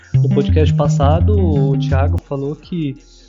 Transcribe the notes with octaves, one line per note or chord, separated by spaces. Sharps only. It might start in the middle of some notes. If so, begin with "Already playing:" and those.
C3
G3
F2
D#3
D#3
F2
F2
G3
D3
C4
F2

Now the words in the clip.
No podcast passado, o Thiago falou que